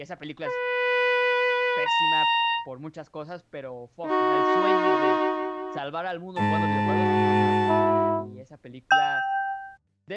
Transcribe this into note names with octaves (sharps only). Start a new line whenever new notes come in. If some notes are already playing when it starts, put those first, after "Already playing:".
B4
A#5
D#4 F#4
G#2 A5
F#4
E4
G5 G6